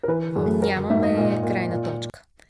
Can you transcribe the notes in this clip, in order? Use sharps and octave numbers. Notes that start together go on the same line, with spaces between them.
A#4
E3 B4
F#2 G#4
F#3 A#4
G#2 E5
D#5
A#2
A#2
A#2